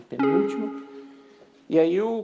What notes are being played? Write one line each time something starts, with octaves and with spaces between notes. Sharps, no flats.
C#4 G#4